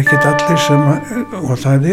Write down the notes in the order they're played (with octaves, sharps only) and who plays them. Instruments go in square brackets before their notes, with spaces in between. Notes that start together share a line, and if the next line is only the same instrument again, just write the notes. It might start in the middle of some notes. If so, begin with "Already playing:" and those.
[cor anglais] D4 [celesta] A6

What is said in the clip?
ekkert allir sem að, og það